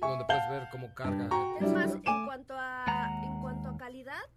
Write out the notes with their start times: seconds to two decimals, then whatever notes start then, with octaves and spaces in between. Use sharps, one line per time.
0.02 E5 G#5 C#6
0.29 F5 F#5 A5 G6 G7
1.05 G2
1.31 F#4 G5 A#5 C#6
1.60 F#3 G3 D4 E4
2.06 A3 G#5 D6 D#7 E7
2.87 D#2 G#3 F#5 A#5